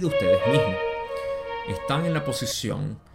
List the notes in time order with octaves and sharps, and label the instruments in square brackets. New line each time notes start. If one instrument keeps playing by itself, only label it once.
[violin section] C#5
A#4 D#5
A#4
C#5
A#4
C#5